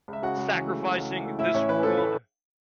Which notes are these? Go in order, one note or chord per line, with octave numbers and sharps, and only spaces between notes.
C#2 E5
C#3 F#4 F#5
C#2
E3
A3
C#3
C#2
E3
A3
A2 E4 E5
A1 C#4 C#5
E3 B4
A3 A4
A2 B4